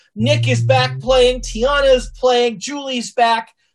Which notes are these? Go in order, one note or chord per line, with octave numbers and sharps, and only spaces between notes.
A#2
C3
E1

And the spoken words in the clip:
Nick is back playing, Tiana's playing, Julie's back.